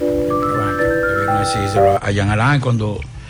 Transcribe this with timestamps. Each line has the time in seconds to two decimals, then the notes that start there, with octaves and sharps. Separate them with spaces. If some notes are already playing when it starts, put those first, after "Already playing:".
Already playing: D4 F4 B4 D5
0.30 D6
0.42 E6
0.54 A6
0.67 G6
0.79 E4 B4 D5 A6
0.90 G6
1.03 F6
1.16 E6
1.28 G5
1.76 G4 D5 F5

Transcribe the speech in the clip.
Pero acá, debieron decírselo a Jan Alain cuando,